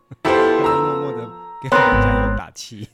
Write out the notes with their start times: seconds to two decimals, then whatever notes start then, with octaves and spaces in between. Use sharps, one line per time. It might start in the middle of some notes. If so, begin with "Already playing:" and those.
0.25 F3 B3 E4 G4 A4 C5
0.64 A#5 E6
1.72 B3 C4 A#4 C#5 C6 F#6
1.92 G#1